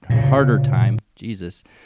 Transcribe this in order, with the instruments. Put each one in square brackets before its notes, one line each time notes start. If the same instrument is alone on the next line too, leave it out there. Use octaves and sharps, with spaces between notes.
[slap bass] A#2 C#3